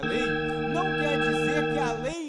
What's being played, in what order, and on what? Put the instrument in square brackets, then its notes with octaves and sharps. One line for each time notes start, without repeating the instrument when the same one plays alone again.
[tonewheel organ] D#3 A#3 G5 E6 G#6